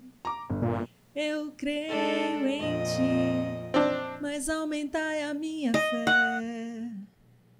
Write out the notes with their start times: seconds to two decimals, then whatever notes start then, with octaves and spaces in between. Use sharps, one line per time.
0.25 A#5 D6
0.50 G1
0.62 A#2
1.89 G#3 D4 A4
2.60 F2 A#2 D#5
3.74 C4 D4
5.74 D#5
6.07 F#5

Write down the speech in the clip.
Eu creio em ti, mas aumentai a minha fé.